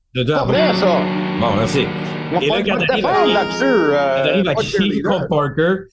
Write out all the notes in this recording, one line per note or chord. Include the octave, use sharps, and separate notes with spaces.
D#2 F#3 D4
F2 G#3 G#4 A#4